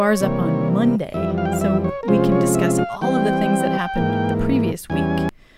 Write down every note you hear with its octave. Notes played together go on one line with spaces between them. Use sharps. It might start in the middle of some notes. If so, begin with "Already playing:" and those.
Already playing: C#5
C3 E3 G3 A#3
F2 E3 G3 E5
F5
G5
F5
E5
C#5
A#4
C3 F3 G#3 C#4 F4 C5
C#5
E5
F5
E3 G3 C4 G5
G#2 E3 A#3
E2 E3 G3 C#4 G#5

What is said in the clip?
ours up on Monday so we can discuss all of the things that happened the previous week